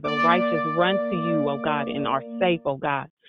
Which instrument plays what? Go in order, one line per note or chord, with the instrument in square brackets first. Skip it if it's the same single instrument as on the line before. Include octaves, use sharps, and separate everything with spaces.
[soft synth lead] A#3 [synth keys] D5 D6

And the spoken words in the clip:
The righteous run to you, O God, and are safe, O God.